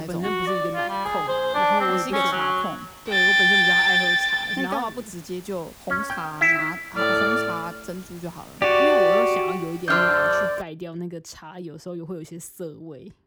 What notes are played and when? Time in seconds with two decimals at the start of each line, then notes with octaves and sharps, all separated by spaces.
0.22 F#4
0.47 D5
0.74 F4
0.88 G3
1.05 G#4
1.28 C5
1.54 D4
1.80 C4
2.13 C#4
2.32 F#3
3.09 G5 A6
5.90 C#4
6.10 G5
6.41 E4
6.96 A2 D5 F6
8.62 F#4 G4 D5
9.88 F#2 D3 C5 D5 F6 G6